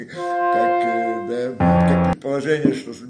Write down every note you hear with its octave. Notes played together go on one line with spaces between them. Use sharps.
F4 C5
F2 C#3 E3 C#4